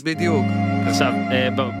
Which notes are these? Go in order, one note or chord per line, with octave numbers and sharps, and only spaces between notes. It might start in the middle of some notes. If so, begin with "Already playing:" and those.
G#2 F#3 G#3 C#4 F5